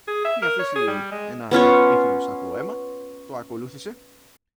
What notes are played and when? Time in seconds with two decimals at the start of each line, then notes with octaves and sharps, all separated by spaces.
0.08 G#4
0.24 E5
0.42 A#4
0.59 C#5
0.76 G#4
0.87 G3
1.11 G#3
1.51 B3 C#4 F4 C#5